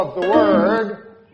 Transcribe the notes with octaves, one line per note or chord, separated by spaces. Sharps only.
C#5
D#4 D#5
G#3